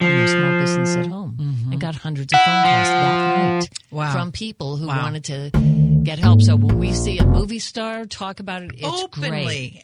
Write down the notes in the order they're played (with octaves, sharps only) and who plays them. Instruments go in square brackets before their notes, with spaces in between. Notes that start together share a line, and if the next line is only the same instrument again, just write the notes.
[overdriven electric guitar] F3
[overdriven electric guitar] E4 [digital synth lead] F#5
[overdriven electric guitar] F3
[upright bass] D2 D#3
G#2 A#3
A#1
F1 B2